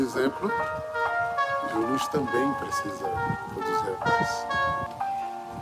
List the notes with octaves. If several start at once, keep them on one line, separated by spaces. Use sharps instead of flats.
A#4
A#4
C#5
D5
C#5
C#5
A#4
A4
A#4
C#5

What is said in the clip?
exemplo, Julinho também precisa produzir a paz.